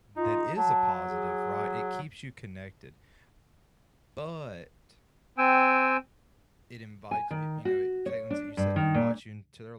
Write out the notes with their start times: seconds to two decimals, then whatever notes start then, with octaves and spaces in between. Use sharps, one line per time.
0.16 D#4 F4
0.56 F#3 A5
1.09 G#4
5.38 C4 G5 G#5 E6
7.11 G#5
7.31 D#3
7.65 F#4
8.06 C#5
8.30 D4
8.57 G2
8.76 D#3
8.94 A#2